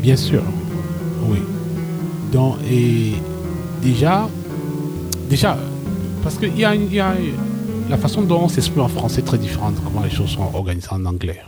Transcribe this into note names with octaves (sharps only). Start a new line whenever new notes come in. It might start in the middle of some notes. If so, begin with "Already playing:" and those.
Already playing: D3
F3 G3
G3
G#2 E3 F#3
D#3 F3
E3 F#3
G#2 F3 G3
G3
E3 F#3
E3 F#3
D#3 F3
G#2 D#3
D3
D#3
E2 E3 F#3
D#3 F3
B2
E3
D#3
D3 E3
F#2 D#3 F3
F3
D3 E3 F#3
F2
C#3
F#2 F3 G3
F#3 G#3
C#3
E3 F#3
E2
G#3 A#3
C#3
G#3 A#3
G2 A3
A#3
G3 A3
D3 F3 G3
E2 E3 F#3
C3 E3 F#3
E2 D#3
E3
D#3
D3
C#3
D3
D#3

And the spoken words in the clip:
Bien les sûr. langues étrangères. Ouais, Oui. Donc, et déjà, déjà, parce qu'il y a, il y a la façon dont on s'exprime en français est très différente de comment les choses sont organisées en anglais.